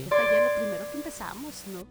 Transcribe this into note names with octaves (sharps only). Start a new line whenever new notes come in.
D5 C6 G#6